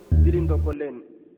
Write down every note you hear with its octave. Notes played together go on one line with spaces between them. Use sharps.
D#2